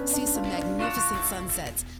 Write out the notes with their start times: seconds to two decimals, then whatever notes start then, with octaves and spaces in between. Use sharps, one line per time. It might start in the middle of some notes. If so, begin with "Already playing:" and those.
Already playing: B3 C#4 D4
0.13 D4
0.35 F4
0.57 D4
0.79 A3 D4 F4 F#4 C#5